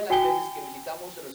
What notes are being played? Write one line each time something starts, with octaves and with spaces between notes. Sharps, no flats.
F#4 G5 G#5 G7